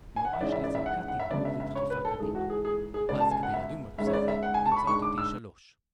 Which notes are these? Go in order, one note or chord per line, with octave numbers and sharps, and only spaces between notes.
G#5
F#5
E5
A1 G#2 E3 G#3 C#4 D5
E5
D5
E5
F#5
F#5
F#5
E5
C#2 C#3 F#3 B3 D4 D5
E5
E5
C#5
B4
A4
G#2 E3 A3 G#4
F#4
G#4
G#4
G#4
C#2 B2 A3 D5
A5
G#5
F#5
E5
G#2 G#3 C#4 E5
C#5
D5
E5
F#5
G#5
A5
C#6
B5
G#2 G#3 D4 C#6
D6
E6